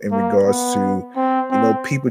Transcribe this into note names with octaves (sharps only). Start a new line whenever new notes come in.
A#3
B3
C4
C4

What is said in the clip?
in regards to, you know, people